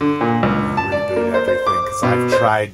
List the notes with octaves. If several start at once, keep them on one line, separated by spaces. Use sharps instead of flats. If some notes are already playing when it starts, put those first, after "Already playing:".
D3
A#2
C#2
A5
D5
A#3
C5
C5
D6
B2
C5